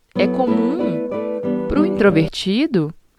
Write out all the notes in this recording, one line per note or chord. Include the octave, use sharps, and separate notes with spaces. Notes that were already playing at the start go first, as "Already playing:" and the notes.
F#3 B3 E4 A4
F#3 B3 E4 A4
A3 E4 B4 D5
A3 E4 B4 D5
E3 G3 B3 D4
E3 G3 B3 D4
C#3 G3 D4